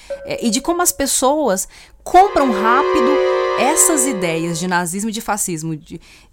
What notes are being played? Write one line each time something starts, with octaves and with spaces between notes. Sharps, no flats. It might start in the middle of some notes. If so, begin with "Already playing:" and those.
C#5
F#4 G#4 A#4 C5 D5 B5